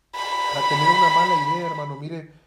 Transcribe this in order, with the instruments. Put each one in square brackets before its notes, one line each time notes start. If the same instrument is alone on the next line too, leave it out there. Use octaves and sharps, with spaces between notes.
[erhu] B5